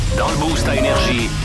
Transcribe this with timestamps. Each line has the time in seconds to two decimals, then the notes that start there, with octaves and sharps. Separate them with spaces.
0.11 C5
0.20 C2 C#5
0.54 A#2 A3 C#4
0.77 D#5
0.86 C2 C#5